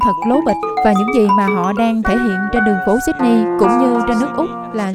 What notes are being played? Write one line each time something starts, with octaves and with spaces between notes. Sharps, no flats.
B5
G#5
E4
G#5
A4
F#5
D#6
G#4
B5
G#4
C#6
B4
F#4
F#5
F3
A#3
A#3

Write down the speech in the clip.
thật lố bịch và những gì mà họ đang thể hiện trên đường phố Sydney cũng như trên nước Úc là